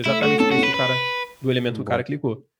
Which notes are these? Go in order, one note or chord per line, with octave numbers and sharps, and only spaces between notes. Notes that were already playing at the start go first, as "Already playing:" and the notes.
A3 E4
A3 F#4
C#4 A4
F#4
C#4
B4
B4